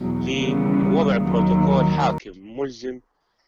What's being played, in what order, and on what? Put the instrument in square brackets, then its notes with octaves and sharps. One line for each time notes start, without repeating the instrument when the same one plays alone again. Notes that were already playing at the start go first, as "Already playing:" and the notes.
Already playing: [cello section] E2 B2 F#3
D#2 C#3 E3 G3 B3
D#2 D#3 F#3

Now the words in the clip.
لوضع بروتوكول حاكم ملزم